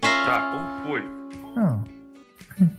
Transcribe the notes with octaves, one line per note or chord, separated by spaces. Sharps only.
C#4 F4 E5 F5 A#5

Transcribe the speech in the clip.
Tá, como foi? Não.